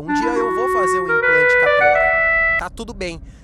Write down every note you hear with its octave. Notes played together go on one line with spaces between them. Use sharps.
D4
E4
F#4
A#4
B4
D5
F#5
E5